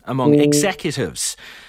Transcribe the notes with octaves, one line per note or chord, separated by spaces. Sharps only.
D3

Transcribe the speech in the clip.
among executives.